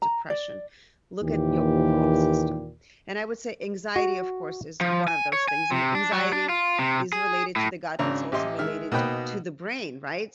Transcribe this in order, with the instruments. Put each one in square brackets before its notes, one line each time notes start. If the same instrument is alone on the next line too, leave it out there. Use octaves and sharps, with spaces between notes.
[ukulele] A#5
D5
[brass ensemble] D#2 A#2 E3 G4
[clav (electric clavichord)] F#4
[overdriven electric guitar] F3
G#5
C#5
G#5
C3
D4
F#3
D4
F4
C3
G#4
A2
[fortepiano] G#1 C#3 C#4 D4 A#5
A1 G4 D#5 C6
D#3 G#3 E5 F6
B2 A#3 D#4 G5 B5 F#6